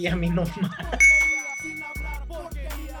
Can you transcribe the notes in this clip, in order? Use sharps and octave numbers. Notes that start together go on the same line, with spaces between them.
C#7